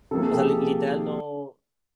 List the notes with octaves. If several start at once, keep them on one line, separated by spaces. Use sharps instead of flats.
C3 F3 A#3 A4
G#4
G4 A4